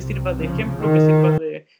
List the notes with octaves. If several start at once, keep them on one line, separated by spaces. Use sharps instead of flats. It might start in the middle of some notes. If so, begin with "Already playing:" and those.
Already playing: C2 C3
C#3 F3
D#3